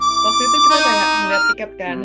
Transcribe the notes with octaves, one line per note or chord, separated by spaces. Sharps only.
D6
D#4
F6